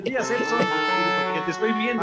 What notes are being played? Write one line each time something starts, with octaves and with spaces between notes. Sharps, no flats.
C3 A4
D#3
E3
D#3
F#3
F#4
A3 F#4